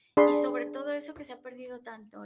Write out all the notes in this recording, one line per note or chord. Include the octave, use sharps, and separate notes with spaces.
D4 G#4 D5 B5 C6